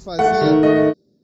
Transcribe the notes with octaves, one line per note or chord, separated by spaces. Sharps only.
A3 F#5
D#3
A3 D#5